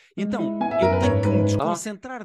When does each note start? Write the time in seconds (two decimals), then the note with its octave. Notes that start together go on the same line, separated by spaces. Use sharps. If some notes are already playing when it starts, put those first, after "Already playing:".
0.18 G#3
0.39 E4
0.61 B3 G#5
0.71 E5
0.82 F#2 A#4
0.92 B4
1.03 G#2 C#5
1.24 G#2 B4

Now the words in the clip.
E então eu tenho que me desconcentrar ah.